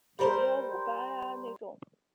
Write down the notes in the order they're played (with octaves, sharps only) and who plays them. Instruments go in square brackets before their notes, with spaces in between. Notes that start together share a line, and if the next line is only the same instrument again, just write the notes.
[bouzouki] G3 A#4 C5